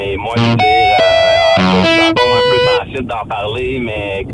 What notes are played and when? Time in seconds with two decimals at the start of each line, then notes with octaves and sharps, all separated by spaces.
0.37 A#2
0.60 F#5
1.00 E5
1.57 F#2
1.84 E4
2.17 B4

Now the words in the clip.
Et moi, de dire, euh, ah, écoute, j'étais encore un peu sensible d'en parler, mais